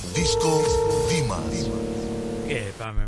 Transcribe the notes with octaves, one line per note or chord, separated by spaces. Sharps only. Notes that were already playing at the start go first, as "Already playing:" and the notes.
D3 A4 A#4
A2 D3 F#3 A#3